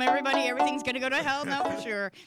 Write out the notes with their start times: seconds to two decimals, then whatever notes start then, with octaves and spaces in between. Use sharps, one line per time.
0.07 D4 F#4
0.33 C#4 E4
0.59 D4 F#4
1.60 F#4
1.65 C#4 E4